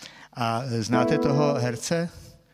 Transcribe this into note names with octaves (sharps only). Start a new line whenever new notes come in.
A3 B3 E4